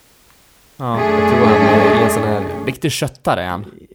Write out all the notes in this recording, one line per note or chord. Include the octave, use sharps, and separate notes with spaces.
F#2 A3 D4 G#4